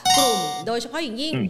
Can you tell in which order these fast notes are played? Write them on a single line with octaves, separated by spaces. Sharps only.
F#5 A#5 C6 D6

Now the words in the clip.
กลุ่ม โดยเฉพาะอย่างยิ่ง